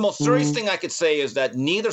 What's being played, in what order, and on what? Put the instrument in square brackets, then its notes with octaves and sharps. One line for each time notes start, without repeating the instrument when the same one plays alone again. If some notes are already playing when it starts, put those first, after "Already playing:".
[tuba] D3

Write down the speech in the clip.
most serious thing I could say is that neither